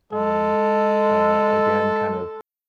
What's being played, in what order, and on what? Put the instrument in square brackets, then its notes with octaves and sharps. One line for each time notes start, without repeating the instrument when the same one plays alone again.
[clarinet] G#3 [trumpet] A4